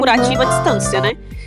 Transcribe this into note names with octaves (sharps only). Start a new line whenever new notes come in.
C2 D#5
E5
C3 F3 A3
F5
C2 E5
D5
C3